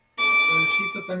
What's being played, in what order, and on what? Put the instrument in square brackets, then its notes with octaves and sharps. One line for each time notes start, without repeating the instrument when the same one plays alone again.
[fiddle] D6